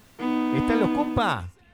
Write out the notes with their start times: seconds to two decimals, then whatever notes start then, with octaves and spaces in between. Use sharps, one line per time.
0.20 B3 D#4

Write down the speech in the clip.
¿Están los cumpa?